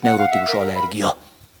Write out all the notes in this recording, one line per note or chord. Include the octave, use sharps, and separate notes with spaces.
F#5
F5
E5
A#4
A#4
B5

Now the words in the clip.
neurotikus allergia.